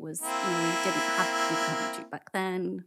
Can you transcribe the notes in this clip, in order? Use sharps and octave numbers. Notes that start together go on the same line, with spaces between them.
A#3 C4 E4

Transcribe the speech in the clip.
was you know we didn't have we didn't have youtube back then